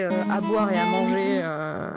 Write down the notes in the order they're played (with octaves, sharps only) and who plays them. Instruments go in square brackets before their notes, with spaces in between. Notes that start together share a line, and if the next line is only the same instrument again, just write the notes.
[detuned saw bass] G#3 [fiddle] D#4
[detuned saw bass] G#3
[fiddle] E4
[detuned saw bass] G#3
[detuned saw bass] A3 [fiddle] A4
[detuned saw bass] A#3
B3
B3
C4